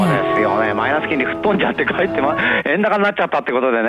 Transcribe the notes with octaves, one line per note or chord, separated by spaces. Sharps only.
C#3 F#4
E3 E4
F#4
G#2
G#2
A2
A2
A4
A2 G#4
E3
E2
E2
E2
B2
E3
A2
B2
C#5
B4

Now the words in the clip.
そうですよね、マイナス金利吹っ飛んじゃって帰って、ま、円高になっちゃったってことでね。